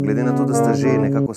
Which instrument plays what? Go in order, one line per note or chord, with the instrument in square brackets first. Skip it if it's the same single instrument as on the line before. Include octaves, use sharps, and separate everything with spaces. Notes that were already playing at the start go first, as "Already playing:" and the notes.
Already playing: [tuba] C#3
[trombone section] B2 B3
A#2 A#3
A2 A3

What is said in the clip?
glede na to, da sta že nekako